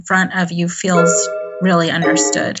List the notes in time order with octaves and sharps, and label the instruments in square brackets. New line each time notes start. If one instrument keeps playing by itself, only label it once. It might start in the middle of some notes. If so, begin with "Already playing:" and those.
[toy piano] G#4 B4 D#5
D#4 G#4 C#5 F5